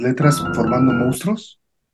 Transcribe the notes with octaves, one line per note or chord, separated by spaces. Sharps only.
F2 E6
G1
F6
E3
E6
G1
G1 F6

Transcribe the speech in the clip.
letras formando monstruos.